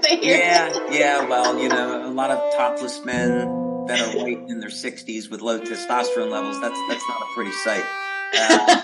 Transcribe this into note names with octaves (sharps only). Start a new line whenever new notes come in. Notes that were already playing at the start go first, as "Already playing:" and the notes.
D#4 F#4 A4 B4 C5 E5
D4
F3 B3
F4
B4
C#4
B5
C#6
G4